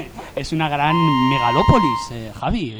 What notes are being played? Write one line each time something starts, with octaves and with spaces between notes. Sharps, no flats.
A#5 C6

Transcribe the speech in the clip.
es una gran megalópolis, eh, Javi.